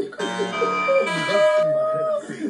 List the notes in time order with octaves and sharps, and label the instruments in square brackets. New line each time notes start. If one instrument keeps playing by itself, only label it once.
[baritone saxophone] A#2 [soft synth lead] F#3 [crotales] G6 G7
[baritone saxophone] D2 [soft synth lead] E5 [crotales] D#6 [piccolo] D7
[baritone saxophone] E4 [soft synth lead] D#5